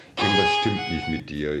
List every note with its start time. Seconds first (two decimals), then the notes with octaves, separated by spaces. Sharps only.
0.17 G#4
0.76 F#5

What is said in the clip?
irgendwas stimmt nicht mit dir.